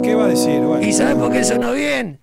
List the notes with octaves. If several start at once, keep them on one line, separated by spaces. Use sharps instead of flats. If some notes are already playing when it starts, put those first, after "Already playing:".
Already playing: B2 F#3 B3 D#4
B2 G#3 B3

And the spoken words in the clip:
¿Qué va a decir? Bueno, ¿Y sabes por qué sonó bien?